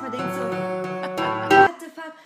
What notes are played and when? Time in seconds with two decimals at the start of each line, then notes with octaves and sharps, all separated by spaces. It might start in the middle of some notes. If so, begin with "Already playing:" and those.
Already playing: A2
0.19 F#3
0.52 F#3
0.84 F#3
1.18 A2
1.50 A2 G4